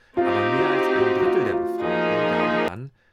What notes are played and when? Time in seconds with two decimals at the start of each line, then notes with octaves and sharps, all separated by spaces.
0.16 C4 D#4 F4 G4
0.57 F#4
0.98 F#4
1.20 F#4
1.25 F4
1.47 F#4
1.52 F4
1.79 F3 A#3 D#4 G#4